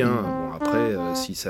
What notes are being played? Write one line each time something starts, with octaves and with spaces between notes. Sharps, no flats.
C4
D4
C4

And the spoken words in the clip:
Hein. Mm. Bon, après, euh, si ça